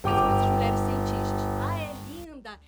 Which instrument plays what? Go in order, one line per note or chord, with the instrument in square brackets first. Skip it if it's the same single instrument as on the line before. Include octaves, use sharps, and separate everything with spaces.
[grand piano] G1 G5 D6 F7